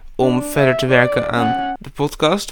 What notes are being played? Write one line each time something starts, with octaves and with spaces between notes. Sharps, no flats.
D4
E5
D5
C#4 F#5